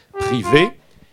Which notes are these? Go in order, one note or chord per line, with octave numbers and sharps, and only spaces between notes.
G4
F4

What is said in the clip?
privée.